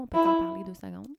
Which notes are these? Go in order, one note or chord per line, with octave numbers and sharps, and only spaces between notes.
E4